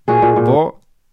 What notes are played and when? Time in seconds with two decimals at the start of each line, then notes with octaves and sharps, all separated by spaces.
0.08 A#2 F#4 G#4
0.22 A#2
0.36 A#2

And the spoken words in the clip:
Bo